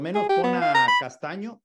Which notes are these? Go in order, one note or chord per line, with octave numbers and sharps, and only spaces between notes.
G#4
G4
B3
F5
A#5
B5